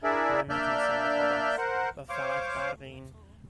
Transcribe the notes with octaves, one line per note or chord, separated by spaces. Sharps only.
D4 E4 G#4 A#4 D5 E5
A#3 D4 D5 E5 F6 G6
A#4 C5 F#5
C5 C#5 F5 D6